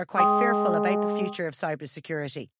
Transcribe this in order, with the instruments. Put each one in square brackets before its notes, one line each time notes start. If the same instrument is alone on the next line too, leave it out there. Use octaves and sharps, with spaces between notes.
[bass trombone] G#3 [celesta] G5 C6 D#6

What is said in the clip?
are quite fearful about the future of cybersecurity.